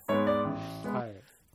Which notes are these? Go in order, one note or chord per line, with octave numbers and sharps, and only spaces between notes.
G#2 G#3 B3 C#5
D5
A1
G#3 B3